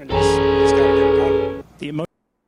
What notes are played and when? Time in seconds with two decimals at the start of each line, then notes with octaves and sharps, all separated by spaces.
0.10 A1 F#2 C#4 G#4 A4 B4 A#5